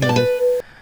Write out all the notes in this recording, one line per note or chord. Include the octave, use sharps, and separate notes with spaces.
D5
A5
B4